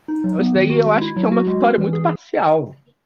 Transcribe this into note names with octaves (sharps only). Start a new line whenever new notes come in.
D#4
F#3
B3
D#3
F#4
G#3
E4
F#3
F#4
G#3
C#4
E3
G#4